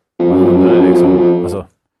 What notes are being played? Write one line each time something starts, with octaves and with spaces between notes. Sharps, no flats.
F2
F#2
F2
F#2
F2
F#2
F2
F#2
F2